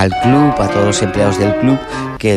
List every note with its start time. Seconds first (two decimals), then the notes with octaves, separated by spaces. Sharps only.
0.12 F#5
0.23 A#2
0.52 D4
0.69 F3
0.94 F#3
1.15 C#3
1.31 F#4
1.43 D#4
1.69 A4
1.92 C3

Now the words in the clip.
al club, a todos los empleados del club, que